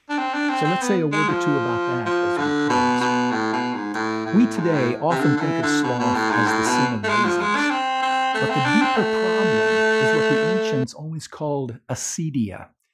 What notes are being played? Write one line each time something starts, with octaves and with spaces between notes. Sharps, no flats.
D4
C4
D4
C4
C4
B3
G#3
F3
F3
D3
B2
B2
A2
B2
G#2
A2
A2
G#2
A2
C3
D3
D3
E3
D3
B2
B2
A2
G#2
A2
B2
A3
G#3
F3
G#3
D4
C4
C4
A3
C4
D4
C4
A3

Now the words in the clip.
So let's say a word or two about that as we close. We today often think of sloth as the sin of laziness, but the deeper problem is what the ancients always called acedia,